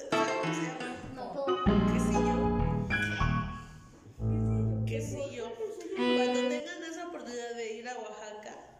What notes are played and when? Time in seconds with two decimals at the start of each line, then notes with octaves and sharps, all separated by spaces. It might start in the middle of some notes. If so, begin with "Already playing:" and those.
0.12 B2 A3 E4 A4 E5
0.28 C5
0.43 E3 D#4
0.80 B3
1.47 F#4 D#6 F#7
1.66 A#1 G3 G#3
2.14 G#4 B4
2.59 D#1
2.90 G#2 F#6 G#6 D7
3.20 D#1 C#6
4.19 A1
5.96 B3 B4